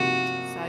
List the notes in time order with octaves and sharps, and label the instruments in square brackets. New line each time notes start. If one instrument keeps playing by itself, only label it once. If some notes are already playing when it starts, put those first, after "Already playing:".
Already playing: [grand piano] C3 F3 A#3 D#4 [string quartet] F#4